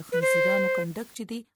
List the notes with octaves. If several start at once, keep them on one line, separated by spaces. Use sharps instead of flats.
B4
C5